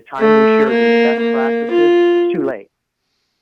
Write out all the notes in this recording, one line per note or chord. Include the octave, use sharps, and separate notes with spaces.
A3
A#3
A#3
F4